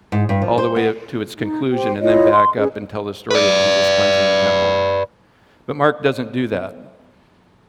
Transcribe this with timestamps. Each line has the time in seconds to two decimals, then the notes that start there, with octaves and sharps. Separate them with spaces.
0.12 G#2
0.29 G2
0.42 F3
0.58 C5
0.76 B3
1.35 D#4
1.70 G4 C5 G5
2.00 E4 F4 C#5 D#5
2.32 C6
2.55 C#4 G#4 B4
3.31 B4 D5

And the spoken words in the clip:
all the way to its conclusion and then back up and tell the story of Jesus cleansing the temple. But Mark doesn't do that.